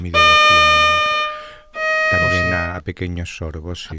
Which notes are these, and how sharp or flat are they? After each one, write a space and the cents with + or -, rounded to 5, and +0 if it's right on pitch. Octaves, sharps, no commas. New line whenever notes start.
D#5 -45
D#5 +15